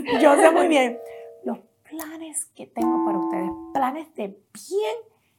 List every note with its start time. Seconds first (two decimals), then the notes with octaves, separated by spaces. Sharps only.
0.14 A#4 D5 E5 F5 G5
2.80 E4 F#5 A5 C6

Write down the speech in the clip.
yo sé muy bien los planes que tengo para ustedes, planes de bien